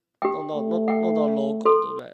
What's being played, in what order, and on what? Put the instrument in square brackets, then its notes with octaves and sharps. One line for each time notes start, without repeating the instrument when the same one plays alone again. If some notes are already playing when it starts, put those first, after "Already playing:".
[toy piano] G4 G5
[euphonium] A3
[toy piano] F#5 G5
A4 C6